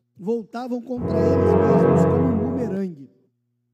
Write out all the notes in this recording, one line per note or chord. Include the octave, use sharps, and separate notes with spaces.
F#2 C#3 E3